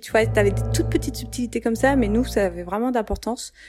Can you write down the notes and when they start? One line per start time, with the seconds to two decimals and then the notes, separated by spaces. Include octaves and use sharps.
0.11 A#1 A2
1.74 A#1